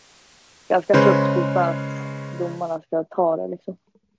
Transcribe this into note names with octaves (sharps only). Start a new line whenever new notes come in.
C#3 G#3 C#4 B4 C5